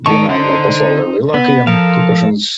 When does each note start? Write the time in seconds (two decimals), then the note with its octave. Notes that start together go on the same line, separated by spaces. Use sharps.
0.06 D#3 D#4 F#5 A5 C#6
0.29 D3 D#4 C5 F#5
1.34 B3 B4
1.67 F3 A4 A#4 F5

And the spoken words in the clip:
vienā no pasaulē lielākajiem tūkošanas